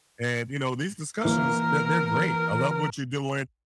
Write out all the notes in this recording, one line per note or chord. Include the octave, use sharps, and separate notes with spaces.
E3 A#3 A#4